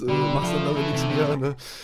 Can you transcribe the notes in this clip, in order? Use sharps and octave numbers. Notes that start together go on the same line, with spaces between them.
D3 G3
G3
F3 A3
E3 A3
C3
C3